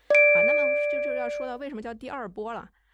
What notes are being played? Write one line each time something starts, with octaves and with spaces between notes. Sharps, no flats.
D5 D7